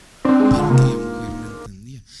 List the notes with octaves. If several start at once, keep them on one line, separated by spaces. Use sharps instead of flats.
C4 D4
G#3 C4
D3 F4
C3 A#3